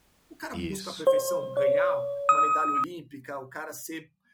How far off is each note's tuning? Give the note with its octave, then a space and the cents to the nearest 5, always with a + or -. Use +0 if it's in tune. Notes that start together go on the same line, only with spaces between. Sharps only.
C5 +35
C#5 +35
D#6 +25